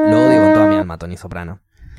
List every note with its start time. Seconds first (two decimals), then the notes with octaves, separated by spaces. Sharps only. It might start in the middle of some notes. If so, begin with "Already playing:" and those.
Already playing: D#4
0.23 F#2 C#3 F#3